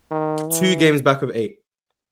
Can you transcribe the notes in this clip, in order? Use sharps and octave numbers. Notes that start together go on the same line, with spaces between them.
D#3
E3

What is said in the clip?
two games back of eight.